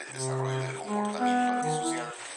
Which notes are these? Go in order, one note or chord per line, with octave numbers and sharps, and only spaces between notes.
C3
G#3
B3
D#3
E4